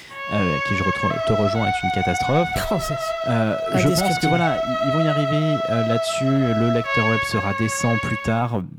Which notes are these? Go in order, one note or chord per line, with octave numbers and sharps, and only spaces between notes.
C#5
E5
F#5
E5
E5
F#5
E5
E5
E5
C#5
C#5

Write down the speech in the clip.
euh, qui je te rejoins est une catastrophe. Oh, Euh, je pense que voilà, ils vont y arriver euh, là-dessus. Le lecteur web sera décent plus tard.